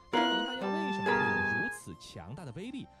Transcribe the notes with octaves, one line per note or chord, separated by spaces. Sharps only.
B3 E4 F4 A#4 C6 F#6
G3 A5
G2 B2 G#4 A#4 G#5 B5